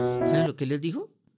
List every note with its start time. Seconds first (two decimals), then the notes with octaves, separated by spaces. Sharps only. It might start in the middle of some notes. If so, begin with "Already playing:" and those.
Already playing: B2
0.20 B2 E4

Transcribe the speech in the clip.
¿Saben lo que les dijo?